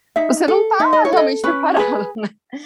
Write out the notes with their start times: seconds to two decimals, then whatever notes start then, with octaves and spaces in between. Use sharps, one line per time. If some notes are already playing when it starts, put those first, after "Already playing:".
0.16 D#4 E5
0.48 A4
0.80 D#4 E5
0.93 D#5
1.05 C#5
1.13 A4 D#5
1.44 C#4 B4
1.77 G#4 B4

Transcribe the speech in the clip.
você não tá realmente preparado, né?